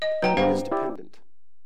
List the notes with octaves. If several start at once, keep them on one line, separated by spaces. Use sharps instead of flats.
D#5
F#3 D#4 B4 G5 A#5
G2 B3 C5 F5 G5 A#5
E4 G4 D5